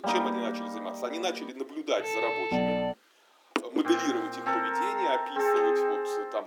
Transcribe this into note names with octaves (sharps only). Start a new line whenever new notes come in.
G3 A#3 D#4
A4
B1 D5
A#2 C4
C4 A4 A#4
A#5
C4 G#4 A4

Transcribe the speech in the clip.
э, чем они начали заниматься? Они начали наблюдать за рабочими, моделировать их поведение, описывать вот там